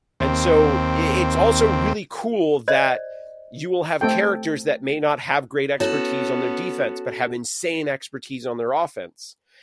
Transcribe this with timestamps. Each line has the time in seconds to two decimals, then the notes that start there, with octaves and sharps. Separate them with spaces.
0.20 D#2 C4
2.68 C5 D5 D#5
4.01 A3 C4 A4 G5
5.80 B3 C#4 E4 F#4 A4 C#5